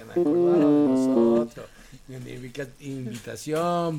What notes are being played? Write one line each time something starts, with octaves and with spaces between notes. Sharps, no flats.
F3
D3
F3
D3
C3
A#2